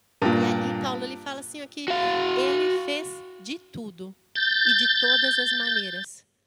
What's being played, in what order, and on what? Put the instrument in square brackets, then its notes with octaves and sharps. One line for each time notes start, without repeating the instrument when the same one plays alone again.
[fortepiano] G2 A#2
[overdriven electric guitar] F#4 F5
[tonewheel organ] G6 A6